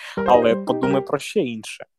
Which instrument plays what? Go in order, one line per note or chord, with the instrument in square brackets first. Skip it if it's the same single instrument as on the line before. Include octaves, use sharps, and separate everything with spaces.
[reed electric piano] G3 [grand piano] A#4
[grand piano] C5
[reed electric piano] D#4 G4 [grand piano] D#5
[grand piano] C5
[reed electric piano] G3
D#4 G4
[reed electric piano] G3 [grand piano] A#4
[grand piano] G4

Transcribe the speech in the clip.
Але подумай про ще інше.